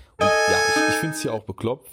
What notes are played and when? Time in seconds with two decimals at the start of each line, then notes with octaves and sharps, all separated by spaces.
0.21 A4 D#5 G#5
0.76 D#4